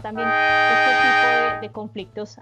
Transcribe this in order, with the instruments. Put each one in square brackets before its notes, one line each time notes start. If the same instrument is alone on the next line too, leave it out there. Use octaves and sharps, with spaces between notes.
[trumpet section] D#4 G#4 D#5 G5